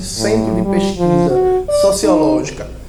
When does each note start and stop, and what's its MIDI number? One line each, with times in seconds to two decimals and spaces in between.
0.18 0.60 45
0.65 0.89 55
0.97 1.28 53
1.30 1.59 66
1.69 1.91 74
2.04 2.37 63